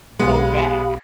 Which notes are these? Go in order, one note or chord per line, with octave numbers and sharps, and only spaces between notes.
B1 G#3 B3 G4 F5 B5